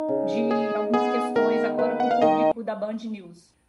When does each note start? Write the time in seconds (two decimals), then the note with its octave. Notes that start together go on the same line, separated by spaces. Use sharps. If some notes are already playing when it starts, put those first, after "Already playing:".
Already playing: D#4
0.08 C#3
0.50 D#4 G#4
0.94 B3 G#4
1.35 D#3 A#4
1.79 A#3 B4
2.00 F#5
2.11 F5
2.22 D#3 D#5